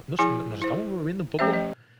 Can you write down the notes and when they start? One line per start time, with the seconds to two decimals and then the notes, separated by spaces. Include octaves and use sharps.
0.19 F3 E4 G#4 G#5
0.62 E4 C5
1.39 F3 A3 C#4 G4 C5 E5
1.53 A3 D#5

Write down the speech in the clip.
Nos, estamos volviendo un poco,